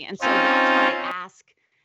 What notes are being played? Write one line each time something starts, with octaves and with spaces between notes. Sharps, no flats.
C4 C#4 D#4 F4